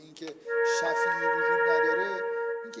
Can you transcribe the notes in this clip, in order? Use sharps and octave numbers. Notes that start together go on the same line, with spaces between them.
A#4 C#5